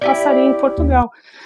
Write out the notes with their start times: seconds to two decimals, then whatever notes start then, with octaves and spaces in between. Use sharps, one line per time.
0.01 E4 G4 D5
0.78 D#2